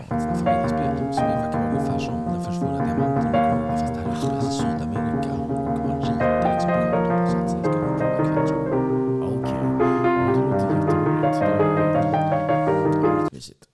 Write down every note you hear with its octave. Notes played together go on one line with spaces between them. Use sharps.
D#2
F3
D#2 C#5 F5
D#2
C#3
C#3
D#2 D#5 G5
D#2
D#2
C#3
D#2
D#2
F3
F3
C#3
D#2
C#3
D#2
D#2 C#5 F5
D#2
D#2
D#2
D#2
C#3
C#3
D#2
D#2
D#2
C#3
D#2
C#3
D#2
C#3
D#2
D#2 C5 D#5
F3
D#5 G5
F3
C5 D#5
D#2
F3 A#4 C#5
F3
D#2
F3
D#3 G#4 C5
C2
C2 C5 D#5
D#3
C2 A#4 C#5
D#3
C5
C3 G4 A#4
C3
C3
C2
C2
C3
C3 F4 G#4
C3
F4
C2
G4
C2
G2 G4
D#3
D#3 F4 G#4
D#3
D#3 C#5 F5
G2 C5 D#5
D#3 G#4 C5
D#3 C5 D#5
G2 C#5 F5
D#3 D#5 G5
D#3 C#5 F5
D#3 C#5 F5
G2 G4 A#4
D#3
G2 F4 G#4